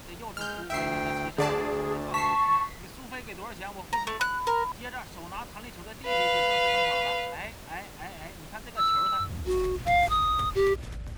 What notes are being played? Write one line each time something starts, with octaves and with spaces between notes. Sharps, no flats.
G#3 F6 G6
D2 E5 G5 C7
D2 D3 G#4 D5 A5
A5 C#6 B6 C7
A#5
A3
F#6
A#4
B4 F5
E6
F#4
F5
D#6
G4